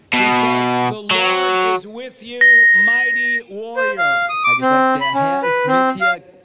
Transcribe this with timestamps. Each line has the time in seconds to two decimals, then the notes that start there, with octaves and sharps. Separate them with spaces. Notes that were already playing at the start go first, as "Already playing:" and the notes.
0.13 B2
1.11 F#3
2.41 A#6
3.77 C5
3.98 F5
4.29 D#6
4.44 D6
4.62 C4
5.01 B5
5.15 C#4
5.43 B4
5.68 C4
6.01 F5